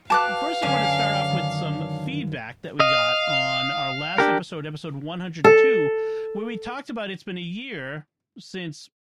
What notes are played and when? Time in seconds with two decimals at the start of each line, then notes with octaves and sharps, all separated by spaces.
0.10 F#4 B4 F5 G5 A5 D6 F#6
0.62 F#2 D3 C#4 D4 G#5
1.30 D#3
2.80 D#5 F5
4.18 D4 G4 A#4
5.44 A4